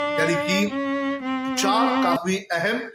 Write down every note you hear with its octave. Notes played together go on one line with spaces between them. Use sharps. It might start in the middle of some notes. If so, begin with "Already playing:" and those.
Already playing: D4
C#4
C4